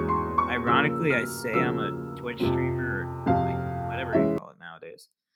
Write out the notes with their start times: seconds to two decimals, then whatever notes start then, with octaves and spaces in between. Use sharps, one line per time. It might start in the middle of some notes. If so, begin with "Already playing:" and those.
Already playing: E2 E3 G#3 C#4 C#6
0.09 C6
0.38 C#6
0.67 C#3 F3 A#3 E6
1.10 F6
1.53 C#3 F3 A#3 E6
2.40 F2 C3 F3 C4
3.26 F2 C3 F3 C4 F5
4.13 E3 G#3 C#4 E5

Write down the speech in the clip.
ironically I say I'm a Twitch streamer or like whatever you call it nowadays.